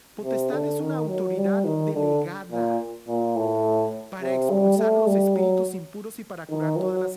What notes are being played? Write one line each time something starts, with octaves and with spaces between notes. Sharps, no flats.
C3
D3
D#3
F#3
G3
D#3
D3
A#2
A#2
A2
C3
G3
A3
G3
F#3
D#3
F#3